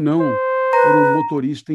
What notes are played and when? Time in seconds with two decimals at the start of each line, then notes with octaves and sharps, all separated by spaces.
0.20 C5
0.73 B4 A#5